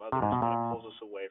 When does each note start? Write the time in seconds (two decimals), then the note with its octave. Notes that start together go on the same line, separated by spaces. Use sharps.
0.12 C3
0.22 G#2
0.32 B2
0.42 A#2